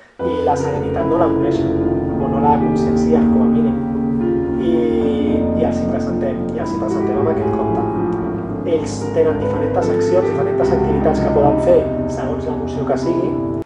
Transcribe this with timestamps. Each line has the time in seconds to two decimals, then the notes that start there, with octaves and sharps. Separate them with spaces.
0.19 F2 B4
0.47 C#3
0.60 A#4
0.73 F1
0.99 F2 E4
1.26 C#3
1.40 F4
1.54 F1
1.80 D#3 F4
2.07 D#2
2.20 G#4
2.33 D#2
2.60 D#3 G4
2.86 D#2
3.13 D#2
3.40 C#3
3.67 D#2
3.94 C#3
4.20 D#2 F4
4.47 D#2
4.60 F4
4.74 D#2
5.00 F2 D4
5.27 F1 D#4
5.54 F3
5.81 F3
6.08 F3
6.34 F3
6.61 G#2 E4
6.88 G#2 F#4
7.00 G4
7.14 A1
7.41 A1 G#4
7.68 F3
7.95 F3
8.21 G#1
8.48 D3
8.75 G#1
9.01 D3 A#4
9.28 G#1
9.42 B4
9.54 G#1
9.81 F3 A4
10.08 F3
10.22 G4
10.35 C3
10.61 C#2 F#4
10.88 C3
11.01 D#4
11.14 F3
11.41 C3 D#4
11.69 E2
11.95 E2
12.22 E2
12.48 E2
12.75 C3
13.02 D3 E4
13.28 G1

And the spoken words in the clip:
i la serenitat no la coneixen o no la consciencien com a mínim. I, i els hi presentem, i els hi presentem amb aquest conte. Ells tenen diferents accions, diferents activitats que poden fer segons l'emoció que sigui